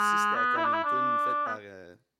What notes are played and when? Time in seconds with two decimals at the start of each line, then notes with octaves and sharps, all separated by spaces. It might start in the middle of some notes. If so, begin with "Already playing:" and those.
Already playing: G#3
0.35 B3
0.57 E4
0.65 D4
0.74 E4
0.84 D4
1.47 B3